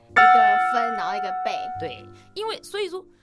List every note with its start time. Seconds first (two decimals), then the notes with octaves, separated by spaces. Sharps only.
0.16 F#5 E6 F6 A6 C#7